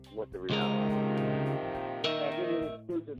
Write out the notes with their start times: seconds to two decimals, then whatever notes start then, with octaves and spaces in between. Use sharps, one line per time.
0.50 C#2 C3 D#3 F3 G#3 A#4
2.04 D#3 A#4 D#5 E5